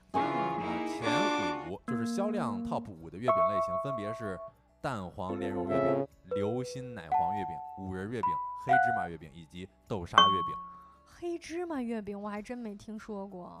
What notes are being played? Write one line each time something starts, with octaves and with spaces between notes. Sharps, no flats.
C#3 E3 F4 G#4 G#5 C#6
A#3 D#4 E4
D4 F4 F#4 D6
A#3
E5 C#6
C4 F4 A4
A2 C#3 E5
B4
F#5 A5
B5
F5 F#5 F#6
C#6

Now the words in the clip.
啊，啊，前五就是销量 top 五的月饼类型，分别是 蛋黄莲蓉月饼、流心奶黄月饼、五仁月饼、黑芝麻月饼以及豆沙月饼。黑芝麻月饼我还真没听说过。